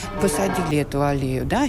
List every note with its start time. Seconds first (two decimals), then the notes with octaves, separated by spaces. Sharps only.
0.03 G3
0.17 D3
0.33 C3
0.49 A#2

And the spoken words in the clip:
посадили эту аллею, да.